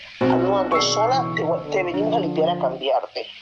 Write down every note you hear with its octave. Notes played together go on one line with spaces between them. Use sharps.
B1 C4 F#4 C5
D#3 G#4 D5 C#6 E6 C7
C#3 E3
D3
D3 F3 D4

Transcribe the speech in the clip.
no ando sola, te, te venimos a limpiar a cambiarte.